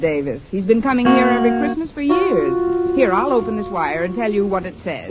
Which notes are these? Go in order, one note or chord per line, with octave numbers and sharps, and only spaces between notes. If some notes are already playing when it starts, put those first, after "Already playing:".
A#3 F#4
F4 F#4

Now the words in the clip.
Davis. He's been coming here every Christmas for years. Here, I'll open this wire and tell you what it says.